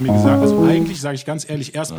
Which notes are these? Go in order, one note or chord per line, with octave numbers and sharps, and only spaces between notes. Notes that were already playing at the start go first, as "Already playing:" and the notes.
G#2
C#4
G#3
E3